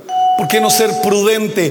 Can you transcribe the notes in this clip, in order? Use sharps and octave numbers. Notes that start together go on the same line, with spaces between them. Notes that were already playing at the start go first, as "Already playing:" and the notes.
F#5